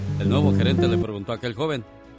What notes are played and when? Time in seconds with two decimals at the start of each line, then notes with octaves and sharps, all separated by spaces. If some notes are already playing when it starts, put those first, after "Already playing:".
Already playing: G2
0.08 D3
0.26 G2
0.43 G2
0.60 F3
0.78 F4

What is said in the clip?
el nuevo gerente le preguntó a aquel joven,